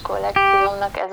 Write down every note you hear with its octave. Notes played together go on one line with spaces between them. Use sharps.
G4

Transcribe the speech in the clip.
kollekciómnak ez